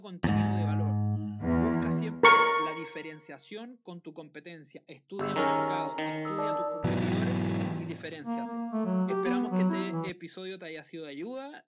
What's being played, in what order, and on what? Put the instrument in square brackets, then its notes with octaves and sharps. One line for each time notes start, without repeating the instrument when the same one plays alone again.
[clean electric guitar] E2 G#2
[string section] E2
[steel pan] A#4 C#6
[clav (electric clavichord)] G1 [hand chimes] G4 G#4 E6
[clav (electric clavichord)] D#3 C#4 A#4 [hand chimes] G#5 A#5
[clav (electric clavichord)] D#3 [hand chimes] G#5
[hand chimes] A#4 D#6 E6
D5 A5 D6
[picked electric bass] G#2 B2 E3 F#3
[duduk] A#3
A#3
A3
F#3
G4
B3
F#3
E4
E3